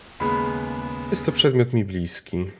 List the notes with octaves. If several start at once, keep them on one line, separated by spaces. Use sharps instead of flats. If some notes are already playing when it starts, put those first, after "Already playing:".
D#2 C#3 G#3 B3 B5